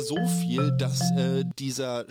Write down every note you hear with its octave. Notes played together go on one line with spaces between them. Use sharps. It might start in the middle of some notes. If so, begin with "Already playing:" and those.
Already playing: A4
F3
C3
F3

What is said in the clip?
so viel, dass äh, dieser